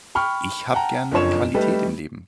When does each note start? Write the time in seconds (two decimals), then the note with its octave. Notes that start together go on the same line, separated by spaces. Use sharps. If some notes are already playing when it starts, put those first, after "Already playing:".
0.15 G5 B5 C#6 F6
0.74 F#5 G5 A5 A#5
1.11 F#1 F2 D4 F4 C#5 E7
1.54 G3 A3 D#4 G4 A4 B4